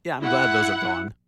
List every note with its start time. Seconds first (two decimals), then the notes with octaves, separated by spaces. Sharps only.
0.21 E4 F#5